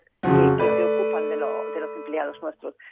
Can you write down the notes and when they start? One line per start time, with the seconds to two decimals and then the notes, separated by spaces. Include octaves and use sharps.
0.23 F2 C#3 F3 F#3
0.59 A3 B4 D5